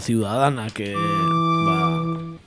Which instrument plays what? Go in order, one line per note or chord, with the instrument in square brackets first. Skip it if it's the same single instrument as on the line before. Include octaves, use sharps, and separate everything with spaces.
[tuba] E3 [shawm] D6